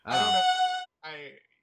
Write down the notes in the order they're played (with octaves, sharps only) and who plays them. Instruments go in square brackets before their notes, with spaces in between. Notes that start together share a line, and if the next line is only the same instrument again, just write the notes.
[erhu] F#5